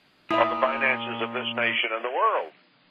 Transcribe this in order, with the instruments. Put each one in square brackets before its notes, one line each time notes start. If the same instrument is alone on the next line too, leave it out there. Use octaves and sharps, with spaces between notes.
[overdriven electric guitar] A#2 [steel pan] E4 E5 [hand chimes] D#6